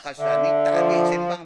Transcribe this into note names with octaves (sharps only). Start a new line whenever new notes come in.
D3 E5
F3